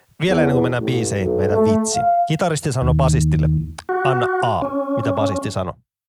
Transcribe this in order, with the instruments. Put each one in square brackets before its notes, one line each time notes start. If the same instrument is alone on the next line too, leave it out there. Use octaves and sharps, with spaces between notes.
[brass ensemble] E2
A1
B1
A3
F5
[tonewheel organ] D#2
F#4
C#4